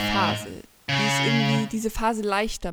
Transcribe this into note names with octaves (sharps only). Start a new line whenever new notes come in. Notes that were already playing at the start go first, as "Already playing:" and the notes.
Already playing: G#2
C#3